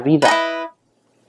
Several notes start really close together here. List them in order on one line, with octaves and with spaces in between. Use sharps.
B4 D#4 D#5 E4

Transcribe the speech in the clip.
vida.